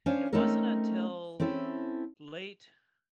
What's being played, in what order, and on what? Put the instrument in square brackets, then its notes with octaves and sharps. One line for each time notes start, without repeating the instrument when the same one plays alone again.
[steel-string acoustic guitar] C#4 D4 C5 C#5 F5 G#5
A3 C4 C#4 D#4 A4 A#4
C4 C#4 E4 A4